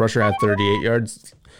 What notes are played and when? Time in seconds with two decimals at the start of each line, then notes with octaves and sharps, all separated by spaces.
0.21 C#6
0.30 G5
0.39 C#6
0.48 D#5
0.57 B5